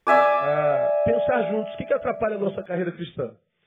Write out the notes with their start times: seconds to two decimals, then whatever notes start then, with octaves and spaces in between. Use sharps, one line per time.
0.07 D5 E5 G#5 D6